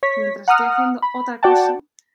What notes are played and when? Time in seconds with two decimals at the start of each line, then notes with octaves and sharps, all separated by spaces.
0.03 C#5 B6
0.48 F#5 A#5 D#6 F6
1.02 B5
1.43 F#4 D5 F#5 G5 A5